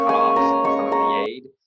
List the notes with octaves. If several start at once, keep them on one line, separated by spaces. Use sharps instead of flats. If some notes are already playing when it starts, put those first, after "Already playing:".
Already playing: A#3 C#4 C#6
G#3 G#5
C#4 A#5
G#3 C#6
G#3 A#5